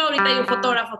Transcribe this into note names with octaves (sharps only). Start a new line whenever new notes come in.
G3
G3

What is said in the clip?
ahorita hay un fotógrafo